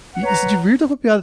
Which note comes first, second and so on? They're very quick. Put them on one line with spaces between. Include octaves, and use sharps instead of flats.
F#5 B4 C#5 A#5